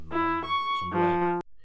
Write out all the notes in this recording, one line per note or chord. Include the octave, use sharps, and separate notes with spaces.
E4
C#6
F3